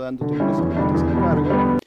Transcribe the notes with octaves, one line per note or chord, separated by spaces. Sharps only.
D3
G3 C#4 E4
E2
D3 G3 D4
E2
B2 G3
D3
G3 B3